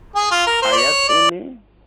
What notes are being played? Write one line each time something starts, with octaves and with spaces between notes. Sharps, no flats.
G#4
F4
A#4
C5
D5
C#5
D5